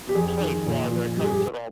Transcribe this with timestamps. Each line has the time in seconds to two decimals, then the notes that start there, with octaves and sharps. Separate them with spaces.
0.09 G4
0.15 F2 G#4
0.41 D#3
0.66 A#2
0.91 F3
1.17 G2 G4
1.24 G#4
1.31 G4